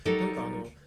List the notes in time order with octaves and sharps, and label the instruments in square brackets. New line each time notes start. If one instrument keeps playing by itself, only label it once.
[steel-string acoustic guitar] F#3 G3 D#4 A4 A#4 C#5